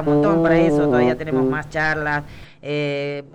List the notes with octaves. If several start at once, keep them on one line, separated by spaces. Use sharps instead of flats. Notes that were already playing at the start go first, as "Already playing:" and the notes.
D3
E3
E3
D3
B2
C3